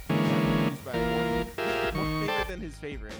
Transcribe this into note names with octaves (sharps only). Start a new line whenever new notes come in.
D3 E3 G#3 A#3 C#4
E3 A#3 F4 A#4
F4 G4 G#4 A#4 E5
D#3 C#6
A4 C5 D5 G5 A5